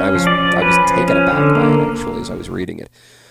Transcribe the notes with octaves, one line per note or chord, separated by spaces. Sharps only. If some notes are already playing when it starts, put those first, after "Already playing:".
Already playing: C#4
F3
D5
F3
C#4 B4
F3
C#4
D3
A#3